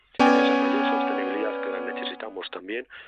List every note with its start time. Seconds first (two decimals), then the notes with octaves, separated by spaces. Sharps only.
0.19 B3 C#4 C#5 D5 G5 G#5